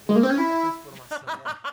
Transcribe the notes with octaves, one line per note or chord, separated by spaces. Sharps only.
G#3
A#3
C4
C#4
E4